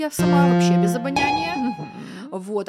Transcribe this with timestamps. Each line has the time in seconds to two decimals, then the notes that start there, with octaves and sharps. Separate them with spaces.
0.19 F3
1.16 G#5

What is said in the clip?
я сама, вообще без обоняния. Вот,